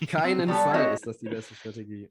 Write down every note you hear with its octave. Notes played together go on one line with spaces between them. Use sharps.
C4
F#3 G3 B3 A4
C4 F#4 C#5 D#5 E5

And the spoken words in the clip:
keinen Fall ist das die beste Strategie.